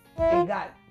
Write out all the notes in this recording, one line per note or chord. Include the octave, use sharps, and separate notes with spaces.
E4
F4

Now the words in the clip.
and got